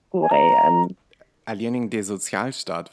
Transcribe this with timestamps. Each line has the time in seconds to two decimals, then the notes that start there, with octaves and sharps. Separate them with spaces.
0.22 G#5
0.31 A#5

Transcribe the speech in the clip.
gore an Alleining der Sozialstaat,